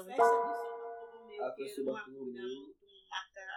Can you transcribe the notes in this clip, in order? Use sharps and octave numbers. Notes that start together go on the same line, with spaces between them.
A#4 F5 G#5 B5 D6 F#6